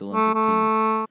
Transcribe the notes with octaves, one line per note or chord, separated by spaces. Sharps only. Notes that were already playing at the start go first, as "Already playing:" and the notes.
A3
A3